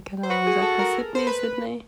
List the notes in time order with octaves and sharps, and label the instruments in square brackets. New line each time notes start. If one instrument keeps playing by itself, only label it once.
[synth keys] C5
[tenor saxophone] F#4 [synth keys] B4
[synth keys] G#4
A4
A#4
C5
B4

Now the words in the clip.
Keine Ahnung, wie sagt man Sydney, Sydney?